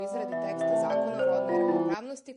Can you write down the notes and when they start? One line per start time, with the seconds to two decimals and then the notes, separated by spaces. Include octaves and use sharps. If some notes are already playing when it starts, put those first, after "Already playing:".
Already playing: G3
0.12 B3
0.31 E3 E5
0.51 C3
0.61 E5
0.70 A3
0.90 C3 D5
1.09 C3
1.19 C5
1.29 G3
1.48 B3 F4
1.68 E3 E4